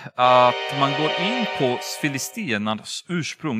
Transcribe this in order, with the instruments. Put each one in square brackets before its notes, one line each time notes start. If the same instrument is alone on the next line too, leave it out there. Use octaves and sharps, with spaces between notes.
[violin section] G4 A#4 C5 D5 D#5 F#5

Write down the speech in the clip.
att man går in på filistiernas ursprung.